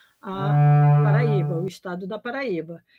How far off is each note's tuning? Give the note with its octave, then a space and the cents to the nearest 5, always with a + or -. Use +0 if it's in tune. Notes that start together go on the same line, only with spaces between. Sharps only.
D3 -5